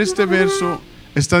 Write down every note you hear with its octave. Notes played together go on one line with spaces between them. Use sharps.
F#4
G4
F4
G4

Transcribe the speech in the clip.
este verso está